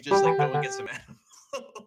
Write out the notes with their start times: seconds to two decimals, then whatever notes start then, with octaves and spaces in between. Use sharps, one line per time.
0.11 G3 G4
0.25 E3
0.39 D3
0.53 D3